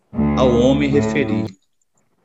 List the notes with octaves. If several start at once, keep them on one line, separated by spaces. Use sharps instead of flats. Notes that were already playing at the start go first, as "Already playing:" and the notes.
D2
A2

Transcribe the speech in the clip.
ao homem referir.